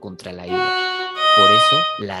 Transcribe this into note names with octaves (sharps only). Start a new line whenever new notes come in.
F#4
D#5